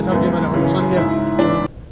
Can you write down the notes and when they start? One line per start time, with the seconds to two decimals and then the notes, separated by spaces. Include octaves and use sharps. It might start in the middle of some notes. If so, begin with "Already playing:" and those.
Already playing: F#2 C#3 E3 F#3 G#3
0.12 F#2 B3
0.54 C#3 E3 C#4
0.96 G#2 E4
1.39 E3 D4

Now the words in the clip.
ترجم له المصنف